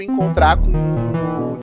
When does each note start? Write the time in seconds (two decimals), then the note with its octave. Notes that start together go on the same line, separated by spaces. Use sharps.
0.08 C4
0.20 E3
0.37 D#2
0.54 D#1
0.74 D#3
0.96 A#2
1.14 E3
1.39 B2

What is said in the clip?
encontrar com o